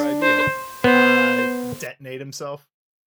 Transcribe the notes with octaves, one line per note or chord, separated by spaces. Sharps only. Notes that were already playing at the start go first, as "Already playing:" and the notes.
Already playing: D4
C5
B3 C5